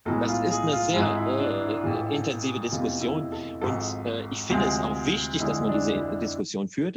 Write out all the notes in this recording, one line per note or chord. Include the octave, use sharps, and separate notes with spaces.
B1 A2 E3 G#3 A4
F4
G#4
F4
G#1 G#2 G#3 E4
E4
D4
E4
A1 G#2 E3 F4
A4
G#4
F1 E2 C3 E3 A3 F4
E4
A4
G#1 G#2 F3 G#3 A4
D2 C3 F3 G#3
F1 F2 D3 G#3 E4
D4
E4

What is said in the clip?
Das ist eine sehr äh, intensive Diskussion und äh, ich finde es auch wichtig, dass man diese Diskussion führt.